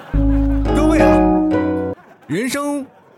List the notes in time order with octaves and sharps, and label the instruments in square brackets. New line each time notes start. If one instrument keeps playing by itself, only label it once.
[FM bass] G#1 [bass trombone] C#4
[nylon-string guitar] D2 G#4 [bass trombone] D#4
[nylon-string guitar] F#3 D#5 G#5
F#2 B4